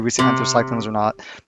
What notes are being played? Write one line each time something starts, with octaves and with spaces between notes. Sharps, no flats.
C3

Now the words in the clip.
receive anthracyclines or not.